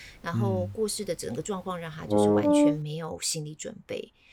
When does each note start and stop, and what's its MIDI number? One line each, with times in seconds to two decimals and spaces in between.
2.09 2.38 44
2.43 2.68 62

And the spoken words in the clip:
然后过世的整个状况让她就是完全没有心理准备，